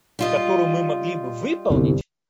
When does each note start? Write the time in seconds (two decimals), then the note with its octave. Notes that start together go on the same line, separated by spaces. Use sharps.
0.19 G3 F4 D#5
1.70 G1 C2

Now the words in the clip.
которую мы могли бы выполнить,